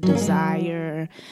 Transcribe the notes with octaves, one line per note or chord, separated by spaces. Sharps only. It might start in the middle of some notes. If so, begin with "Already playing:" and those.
F#3
C#4
A#3
G#3
F#3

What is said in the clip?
desire,